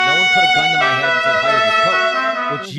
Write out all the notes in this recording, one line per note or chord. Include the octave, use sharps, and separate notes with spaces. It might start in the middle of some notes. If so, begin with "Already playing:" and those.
Already playing: F#4 F#5
G4 E5
B4
B4
A4
A4
F#4
C4
B3